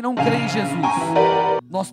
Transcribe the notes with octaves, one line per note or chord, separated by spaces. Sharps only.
A#1 C#3 F5 G#5 F7
G5 G#5 A#5 C#6
E3 E4
G4 A#4 B4 D5 F#5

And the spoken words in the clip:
não creem em Jesus. Nós